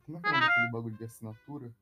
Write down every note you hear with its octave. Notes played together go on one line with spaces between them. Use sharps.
G#4
E4
D#4
F5